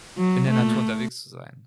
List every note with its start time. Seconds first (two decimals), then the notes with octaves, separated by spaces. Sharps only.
0.17 F#3
0.50 A3